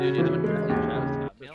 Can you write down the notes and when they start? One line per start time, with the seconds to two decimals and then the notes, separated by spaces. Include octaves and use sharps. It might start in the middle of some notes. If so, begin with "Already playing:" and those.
Already playing: C#3 F#4
0.18 E3
0.44 G#3
0.69 D#2
0.95 C#3